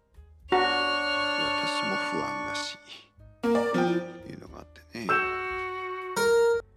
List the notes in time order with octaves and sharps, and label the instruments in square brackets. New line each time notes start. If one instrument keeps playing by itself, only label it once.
[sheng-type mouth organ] D4 C#6 [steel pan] F#4 [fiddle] C#5 F6
[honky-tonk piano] A#3 [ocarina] A#4
[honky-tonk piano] D5
[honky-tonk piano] F3 G5 [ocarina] B3
[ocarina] E4
[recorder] F#4 [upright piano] E6 G6 E7
[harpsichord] A#4